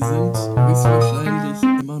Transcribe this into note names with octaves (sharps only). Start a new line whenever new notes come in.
A#2
A2
B2
A#2
D#6
G#3
C4